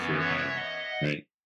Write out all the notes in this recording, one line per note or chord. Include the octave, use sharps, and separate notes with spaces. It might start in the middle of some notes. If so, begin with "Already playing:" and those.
Already playing: F#2 E3 B3
C#5 E5
D#5 F#5